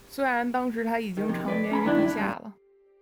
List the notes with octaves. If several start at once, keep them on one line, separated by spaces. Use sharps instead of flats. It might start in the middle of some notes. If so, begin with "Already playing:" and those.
D#3
F2 C3
B4 D5
C#4 A#5 B5
G2 D#3 D4 E4
G2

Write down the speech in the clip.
虽然当时他已经长眠于地下了，